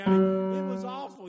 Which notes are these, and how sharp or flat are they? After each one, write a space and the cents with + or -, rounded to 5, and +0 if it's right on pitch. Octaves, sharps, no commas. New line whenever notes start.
F#3 +45